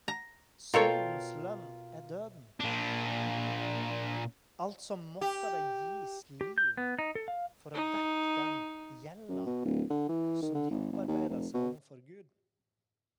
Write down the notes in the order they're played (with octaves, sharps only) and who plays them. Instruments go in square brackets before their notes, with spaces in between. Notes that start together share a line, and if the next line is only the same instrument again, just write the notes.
[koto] A#5
[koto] B2 A4 C#5 [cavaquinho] F4 A#4 G5
[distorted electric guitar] A#2 D4
[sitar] G4
[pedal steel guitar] G4
G6
B3
D#4
A4
F5
[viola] D#4
[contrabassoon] F#2
B2
D1
D3
E3
D#3
D3
G#1
G#1
D#2
F1
B2